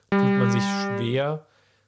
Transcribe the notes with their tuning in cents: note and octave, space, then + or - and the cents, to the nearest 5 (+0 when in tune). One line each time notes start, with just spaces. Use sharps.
G3 +15